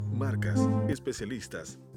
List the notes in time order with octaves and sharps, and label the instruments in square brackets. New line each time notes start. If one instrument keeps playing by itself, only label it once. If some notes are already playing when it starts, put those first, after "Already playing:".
Already playing: [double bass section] G#2
A3 C4